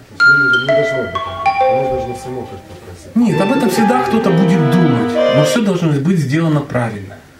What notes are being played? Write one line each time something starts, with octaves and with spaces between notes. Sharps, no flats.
F6
G7
E5
C#6
G5
C5
A5
G4 G#4
A#3 C4 E4
B3 E4
C5 D5 D#5